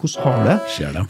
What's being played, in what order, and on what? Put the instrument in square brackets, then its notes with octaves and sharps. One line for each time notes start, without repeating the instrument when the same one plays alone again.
[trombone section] G#1 C3 F#4 [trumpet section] E4 E5 [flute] C#5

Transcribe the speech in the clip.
Hvordan har det? Ser dem.